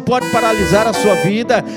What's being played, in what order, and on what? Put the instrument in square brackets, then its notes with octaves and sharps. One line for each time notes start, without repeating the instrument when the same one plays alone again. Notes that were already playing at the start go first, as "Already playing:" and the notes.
[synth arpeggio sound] E3 A#5 [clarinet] E4 [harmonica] B4
[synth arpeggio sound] D2 G2 D#3
[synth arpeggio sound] C#4 F#4 F5 [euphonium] B4 [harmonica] G5 [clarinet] A5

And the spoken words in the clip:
pode paralisar a sua vida.